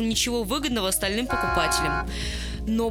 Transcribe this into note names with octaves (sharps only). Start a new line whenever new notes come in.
F4 F#4 F#5 G#5